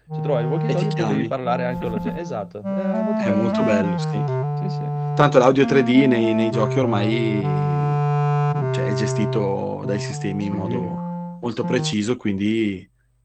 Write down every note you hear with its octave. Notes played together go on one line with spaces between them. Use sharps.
D#3
F3
G3
A3
G3
A3
F3
D#3
D3
C3
D3
A#3
A3
A3
C3
A#2
C3
D3
D3
C3
C3
D3
F3
F3
D#3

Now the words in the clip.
Se trovavi il walkie-talkie potevi parlare anche con la gente. Esatto, è molto, È molto bello, sì. Sì, sì. Tanto l'audio 3D nei, nei giochi ormai cioè, è gestito dai sistemi in Sì. modo molto preciso, quindi